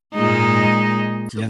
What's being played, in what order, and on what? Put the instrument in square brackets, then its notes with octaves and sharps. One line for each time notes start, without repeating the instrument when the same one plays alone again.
[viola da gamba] A#2 G#3 D#4